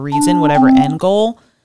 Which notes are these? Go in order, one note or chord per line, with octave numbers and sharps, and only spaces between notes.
D4
C4